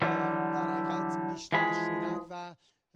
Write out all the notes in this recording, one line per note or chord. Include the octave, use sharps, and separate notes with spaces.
D3 E3 F#3 G3
E3 F3 G#3 G#4 B5